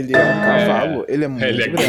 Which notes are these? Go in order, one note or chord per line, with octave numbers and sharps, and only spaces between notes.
D#3 G#3 E5 A6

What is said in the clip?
ele é um cavalo, ele é muito Ele é grande.